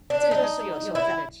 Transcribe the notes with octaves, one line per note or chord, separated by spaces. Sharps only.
D4
D#4
E4